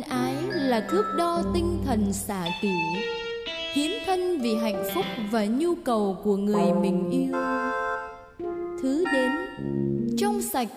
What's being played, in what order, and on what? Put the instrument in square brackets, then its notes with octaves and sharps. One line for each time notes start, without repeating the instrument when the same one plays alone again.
[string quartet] C3 [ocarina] F4
[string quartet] G3 [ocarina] D#5 [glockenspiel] G#6 A6
[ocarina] C5 [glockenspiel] E6
[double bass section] B1 G2 [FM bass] G3
[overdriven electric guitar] A5
A#4
E4
[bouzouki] D5 E5
[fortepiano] G4
[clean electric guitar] G3
E3 F#3 C4
[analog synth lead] F3
[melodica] A4 C5 F5
[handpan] F4 G#4
[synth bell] D4 A6 [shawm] A#5
[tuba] C#2
A#3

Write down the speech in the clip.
ái là thước đo tinh thần xả kỷ, hiến thân vì hạnh phúc và nhu cầu của người mình yêu. Thứ đến, trong sạch